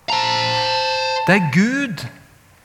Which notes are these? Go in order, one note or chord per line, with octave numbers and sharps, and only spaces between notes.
C5 A5 A#5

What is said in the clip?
Det er Gud